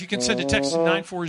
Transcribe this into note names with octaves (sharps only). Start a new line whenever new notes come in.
B2
C#3
E3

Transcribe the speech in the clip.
you can send a text to nine four